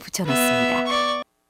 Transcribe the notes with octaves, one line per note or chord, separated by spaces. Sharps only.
B3 E5
D5 C#6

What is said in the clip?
붙여놓습니다.